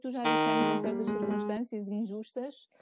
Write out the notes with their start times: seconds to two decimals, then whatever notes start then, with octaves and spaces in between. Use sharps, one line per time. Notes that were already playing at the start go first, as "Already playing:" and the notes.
0.25 D#3
0.60 G#3
0.83 G3 A#3
1.07 G#3
1.22 G3
1.30 G#3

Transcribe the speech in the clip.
tu já dissemos em certas circunstâncias injustas,